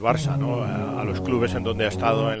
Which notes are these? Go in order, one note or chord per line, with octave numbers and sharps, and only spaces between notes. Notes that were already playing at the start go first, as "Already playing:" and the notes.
D#3
C#3
C#3
B2
G#2
C#3
B2
F#2
F#2
G#2
F#2
C#3